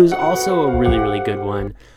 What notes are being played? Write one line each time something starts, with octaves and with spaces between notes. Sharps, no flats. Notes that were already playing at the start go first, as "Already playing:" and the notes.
Already playing: A3 C5 D#5
F#4 F#5
B4
C5
F5
G4 F#5